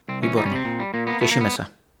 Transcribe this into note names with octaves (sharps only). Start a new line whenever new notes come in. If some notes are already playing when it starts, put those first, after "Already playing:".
C2 C4
E3 C#4
G3 D#4
C#4
C3 C4
A#2
G3
A#2 A#3
A#3 B3
A3 B3
A#3
B3